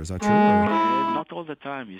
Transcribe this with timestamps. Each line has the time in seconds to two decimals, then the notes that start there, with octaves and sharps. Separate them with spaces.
0.22 G#3
0.69 E4